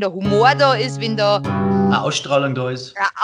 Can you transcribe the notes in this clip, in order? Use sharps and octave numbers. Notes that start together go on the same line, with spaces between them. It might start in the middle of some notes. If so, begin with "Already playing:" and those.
C#3
G2 B2 E3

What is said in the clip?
der Humor da ist, wenn da eine Ausstrahlung da ist, eine